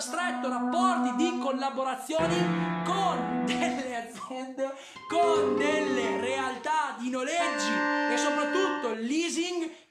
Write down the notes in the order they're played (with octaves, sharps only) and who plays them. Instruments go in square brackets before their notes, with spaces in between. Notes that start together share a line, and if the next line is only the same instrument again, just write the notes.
[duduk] B3
[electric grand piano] D2 E3 F3
[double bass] B3
[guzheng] C6
G#4
C4
G2
A4
D#5
C#4
A#4
[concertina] D4 C5 A5 A#5 C6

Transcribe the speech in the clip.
stretto rapporti di collaborazioni con delle aziende, con delle realtà di noleggi e soprattutto leasing